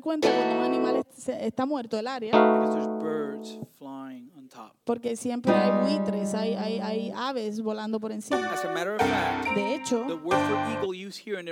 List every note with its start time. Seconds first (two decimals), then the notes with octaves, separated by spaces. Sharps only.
0.22 E3 A3 D#4 F#4
2.33 A3 D#4 F#4 B4 F5
5.47 G3 G#3 D#4 F4
8.32 F#4 D5
8.99 C2 G2 A4 A#4 F#5 G5
9.45 C4 A#5 D7
10.31 G1 D4 C5 G5 D6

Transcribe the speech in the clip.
cuenta cuando un animal est- está muerto el área, because there's birds flying on top. porque siempre hay buitres, hay, hay, hay aves volando por encima. As a matter of fact, De hecho, the word for eagle used here in the